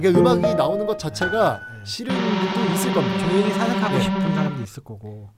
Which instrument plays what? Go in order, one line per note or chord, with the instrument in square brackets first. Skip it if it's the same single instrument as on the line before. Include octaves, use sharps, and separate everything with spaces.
[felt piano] F3
D#5
F#6
[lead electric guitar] F#3 G3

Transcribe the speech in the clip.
그러니까 음악이 나오는 것 자체가 네, 네, 네. 싫은 분도 있을 겁니다. 조용히 사색하고 예. 싶은 사람도 있을 거고.